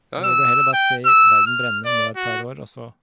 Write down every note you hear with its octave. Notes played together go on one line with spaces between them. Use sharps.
E6
G5
E6
F6
D5
F#4